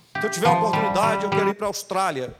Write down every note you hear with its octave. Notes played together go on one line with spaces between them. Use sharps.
G4
F3
G3
G3
G3